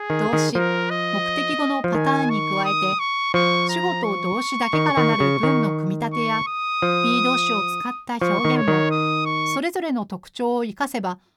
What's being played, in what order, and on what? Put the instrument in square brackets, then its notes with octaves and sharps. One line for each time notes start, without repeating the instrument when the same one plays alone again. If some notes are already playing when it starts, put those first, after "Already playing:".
Already playing: [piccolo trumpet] G#4
[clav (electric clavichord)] D#3
D#3
[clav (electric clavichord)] F3 [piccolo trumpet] A#4
[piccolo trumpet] D#5
[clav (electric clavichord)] F3
[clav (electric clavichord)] D#3 [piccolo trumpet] G#5
[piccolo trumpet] C#6
D#6
C#6
[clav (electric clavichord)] F3 [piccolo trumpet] C#6
[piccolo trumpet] A#5
C#6
[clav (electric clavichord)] D#3
D#3
C#3
D#3
[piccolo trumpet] C#6
D#6
[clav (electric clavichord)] F3
[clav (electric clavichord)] F3 [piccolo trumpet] C#6
[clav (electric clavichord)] D#3
[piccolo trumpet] C#5
[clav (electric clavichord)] D#3
[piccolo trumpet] D#6
C#6